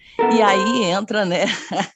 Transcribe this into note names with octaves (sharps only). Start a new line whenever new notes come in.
B3 A4 A#4
C5